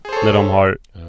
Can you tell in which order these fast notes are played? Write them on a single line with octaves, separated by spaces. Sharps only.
G#4 C5 A4 C#5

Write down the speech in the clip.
När de har